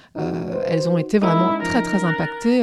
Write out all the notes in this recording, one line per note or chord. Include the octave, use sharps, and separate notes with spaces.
D#4 F#4
B4 C5
G#3 C#4 D#4 E4 A#4 D#5
F3 A#4
F#6 A6 A#6